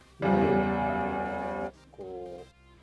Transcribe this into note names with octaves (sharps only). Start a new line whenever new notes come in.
E2 C#3 G3